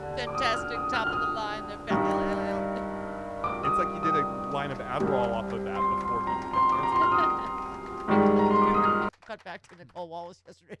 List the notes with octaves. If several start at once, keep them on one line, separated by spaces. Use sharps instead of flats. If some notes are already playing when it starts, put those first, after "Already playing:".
Already playing: D#2 D3
D6
D#6
F6
D#6
F6
F6
D#6
G2 D#3 G3
D6
D#6
D#6
C2 C3 G3
C6
C6
A#5
C6
D6
A#5
C6
F6
D#6
G#2 D#3 G3
A#5
C6
D6
D#6
F6